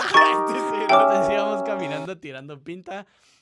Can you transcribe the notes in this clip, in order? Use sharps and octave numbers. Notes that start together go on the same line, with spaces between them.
D#4 G4 A#4 C#6 A6
C#4 E5 G5 D6